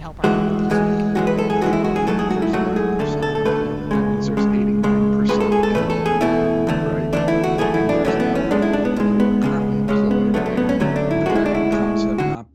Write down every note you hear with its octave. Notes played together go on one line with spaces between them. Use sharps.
A2 E3 G#3 F#4
A2 E3 G#3
F#2 E3 G#3 F#4
B4
A4
G#4
F#2 E3 G#3 F#4
E4
F#4
G#4
G#2 F#3 A3 A4
G#4
F#4
E4
G#2 F#3 A3 F#4
G#4
D2 D3 A3 A4
A4
A4
D2 D3 A3 B4
C#2 C#3 G#3
C#2 C#3 G#3
C#2 C#3 G#3
C#2 C#3 G#3 B4
A4
G#4
A4
E2 B2 A3 B4
A4
G#4
E2 B2 A3 E4
E2 D3 A3
E2 D3 A3 D4
E4
F#4
F#2 E3 A3 G#4
E4
D4
F#2 E3 A3 C#4
B3
C#4
G#2 G#3 D4
E4
D4
B3
G#2 G#3
B3
C#2 C#3 G#3
C#2 C#3 G#3 C#4
B3
D2 D3 F#3 A3 B3
A3
B3
C#4
D2 D3 F#3 A3 C#4
D4
E4
A2 G#3 F#4
E4
D4
E4
A2 G#3
D3 F#4